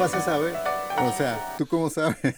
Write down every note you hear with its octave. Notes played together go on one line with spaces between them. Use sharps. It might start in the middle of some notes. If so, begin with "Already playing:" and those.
Already playing: G2 F#3 B3 B4 C#5 D5
D5 F#5
E5
D5 F#5
G5
F#5 A#5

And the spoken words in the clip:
vas a saber. O sea, tú cómo sabes.